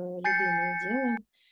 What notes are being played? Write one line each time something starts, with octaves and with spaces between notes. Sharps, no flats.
G#5 G6 A6 C7 C#7